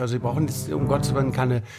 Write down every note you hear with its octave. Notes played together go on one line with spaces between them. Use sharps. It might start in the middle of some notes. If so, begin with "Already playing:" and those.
G1 C3
B1 G#2 D3 G3